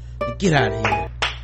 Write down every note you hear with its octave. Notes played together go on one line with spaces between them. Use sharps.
D5
E4 G4 A#4 G5
G#5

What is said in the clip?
Now get out of here.